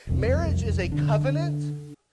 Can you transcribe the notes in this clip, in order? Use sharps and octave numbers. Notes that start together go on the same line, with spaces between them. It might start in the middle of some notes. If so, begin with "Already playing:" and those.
E1 C2 F2
D3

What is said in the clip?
marriage is a covenant,